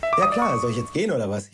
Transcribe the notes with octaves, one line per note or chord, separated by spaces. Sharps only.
E5
D6
D#6
D5
C#6